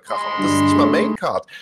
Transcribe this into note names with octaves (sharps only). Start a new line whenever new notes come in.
G#3 B5 C6
G2 D3 G3
A3 G#4